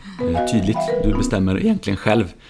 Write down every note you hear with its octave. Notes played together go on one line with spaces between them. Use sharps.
B3 B4
F#4 D#5 F5 G#5
E3 G3
E5 F5 G5 B5
A#4 B4
B3 C#4 D#4 F4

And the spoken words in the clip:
eh, tydligt. Du bestämmer egentligen själv